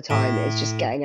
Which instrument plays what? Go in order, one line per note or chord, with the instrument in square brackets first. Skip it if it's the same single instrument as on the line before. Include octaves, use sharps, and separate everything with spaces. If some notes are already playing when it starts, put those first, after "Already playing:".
[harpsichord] A2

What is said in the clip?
time is just getting